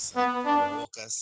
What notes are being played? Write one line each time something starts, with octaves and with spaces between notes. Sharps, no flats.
B3
D4